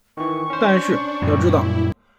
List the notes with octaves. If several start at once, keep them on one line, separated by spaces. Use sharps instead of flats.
D#3 E3 C#6
C#4 D4 C5
F#2 A#2 G3 E4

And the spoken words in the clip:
但是要知道，